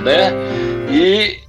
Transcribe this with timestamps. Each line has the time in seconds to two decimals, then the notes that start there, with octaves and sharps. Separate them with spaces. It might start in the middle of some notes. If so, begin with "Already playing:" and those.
Already playing: C2 G3
0.12 C4
0.50 A#2
0.87 A#3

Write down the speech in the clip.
né? E